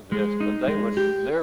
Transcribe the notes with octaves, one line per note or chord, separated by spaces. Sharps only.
G#3
D#4
G#3
G4